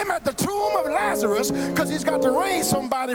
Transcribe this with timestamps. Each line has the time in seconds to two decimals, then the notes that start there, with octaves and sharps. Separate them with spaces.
0.61 A#4 C5 D#5
1.00 G#3 C#4
1.46 B2 D3 F3 C#4
2.07 D4 A4 A#4 C5
2.50 A2 C3 A3 D#4 F#4 F#5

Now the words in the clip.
him at the tomb of Lazarus because he's got to raise somebody